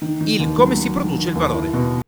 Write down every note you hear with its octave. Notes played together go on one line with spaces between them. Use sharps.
D#3
D#3
D#2
F#3
F#3
D#3
D#3
D#2
E4
B2